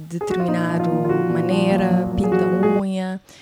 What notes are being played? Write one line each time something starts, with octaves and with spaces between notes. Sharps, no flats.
G#4
F#4
F4
A#2 D#4
F3
F4
A#2
F4
F3 F#4
A#2
F3
A#2
F#3
A#2
G#4
F#3 F#4
A#2
G#4